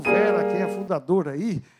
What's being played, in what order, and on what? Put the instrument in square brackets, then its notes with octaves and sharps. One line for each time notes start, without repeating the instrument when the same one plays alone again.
[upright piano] G3 A#3 G#4 D#7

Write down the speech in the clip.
Vera, quem é fundadora aí,